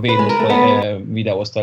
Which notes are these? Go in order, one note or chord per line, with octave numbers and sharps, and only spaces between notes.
B4
G#3
A#4
A3
B3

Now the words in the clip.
Vénusz videózta